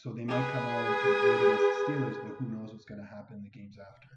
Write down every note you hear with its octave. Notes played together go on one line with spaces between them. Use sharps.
G#4 B4